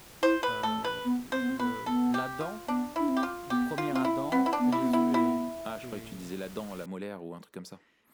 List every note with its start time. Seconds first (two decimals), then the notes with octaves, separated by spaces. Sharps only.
0.22 E4 C5
0.43 B4
0.63 A3 A4
0.85 B4
1.05 B3
1.32 C4 C5
1.41 B3
1.49 C4
1.59 B3 B4
1.86 B3 A4
2.14 G4
2.41 F4
2.68 B3 D4
2.96 D4 E4
3.09 C4
3.17 G4
3.23 F4
3.50 B3 G4
3.78 F4
3.91 C4 F4
4.05 E4
4.32 B3 C4
4.46 E4
4.53 D4
4.59 B3
4.72 E4
4.80 C4
4.87 B3
4.93 E4
5.14 E4